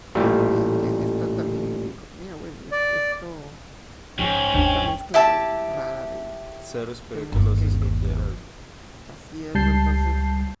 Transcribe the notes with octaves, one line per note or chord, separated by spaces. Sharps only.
A1 A#2 G3 A3
D5
A#1 G#2 C#4 G5
G1 D#2 D4
E4 G4 E5 A5
G1 D#2
C#2 G3 A5 G6 C7